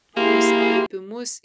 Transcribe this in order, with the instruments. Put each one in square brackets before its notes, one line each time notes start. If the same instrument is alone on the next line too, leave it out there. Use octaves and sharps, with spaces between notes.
[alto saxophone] A#3 [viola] E4 G#4 [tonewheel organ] G4 C6